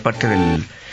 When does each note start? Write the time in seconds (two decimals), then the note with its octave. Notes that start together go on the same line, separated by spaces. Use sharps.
0.16 C#4 F#4 A4 G5 A5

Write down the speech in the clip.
parte del,